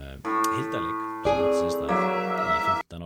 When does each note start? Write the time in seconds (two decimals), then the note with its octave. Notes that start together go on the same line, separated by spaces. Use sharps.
0.25 A2
1.25 C4 G#4 D5
1.89 F#3 A#3 E5
2.37 E5